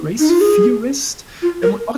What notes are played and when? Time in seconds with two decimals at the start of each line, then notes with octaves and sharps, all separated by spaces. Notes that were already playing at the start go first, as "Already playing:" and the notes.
0.19 D#4
0.30 F4
0.41 G#4
1.42 F4
1.63 A#4